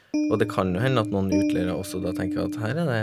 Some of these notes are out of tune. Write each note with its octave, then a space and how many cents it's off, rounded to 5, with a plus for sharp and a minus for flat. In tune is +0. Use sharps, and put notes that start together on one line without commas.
D4 +45
D4 +35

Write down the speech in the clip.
Og det kan jo hende at noen utleiere også da tenker at her er det